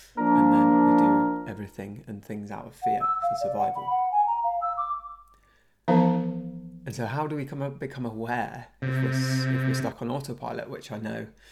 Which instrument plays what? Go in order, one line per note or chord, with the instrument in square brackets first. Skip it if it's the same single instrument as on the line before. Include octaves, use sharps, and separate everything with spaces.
[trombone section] F3 A#3 D4 [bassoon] A#4
[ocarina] F#5
E6
F5
D5
F#5
B5
F#5
G#5
A#5
F5
E6
D6
[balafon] E3 F3 B3 D#4 C5 F5
[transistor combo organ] C3